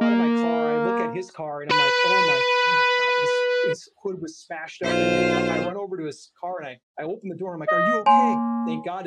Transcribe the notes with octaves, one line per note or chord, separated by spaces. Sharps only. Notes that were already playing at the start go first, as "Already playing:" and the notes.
A#3
B4 B5
B1 F4 C5
D#5
A#3 C#5 G#5 C6